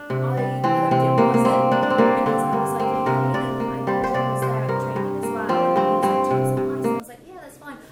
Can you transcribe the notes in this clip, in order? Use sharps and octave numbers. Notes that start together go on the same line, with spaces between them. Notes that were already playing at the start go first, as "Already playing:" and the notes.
Already playing: D4
C3
G3
E3 C4
C3 C4
C3 A#3
A#3
G2 C4
A#3 D4
D4
C4
G3 A#3
D3 C4
G2 A#3
A#3 C4
C3 A#4
C3 D5
A#3
G3 C5
C5
C3 D5
C3 C5
G2 A#4
G2
A#3
F3 C4
G2 C4
G2 C4
C3
C3
A#3